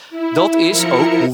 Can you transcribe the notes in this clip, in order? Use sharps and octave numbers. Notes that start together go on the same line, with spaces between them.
E4
F3 E4 A#4 C#7